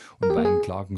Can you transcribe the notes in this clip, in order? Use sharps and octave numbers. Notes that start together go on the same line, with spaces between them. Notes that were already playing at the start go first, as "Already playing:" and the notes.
A#4
G4
A#3
G#4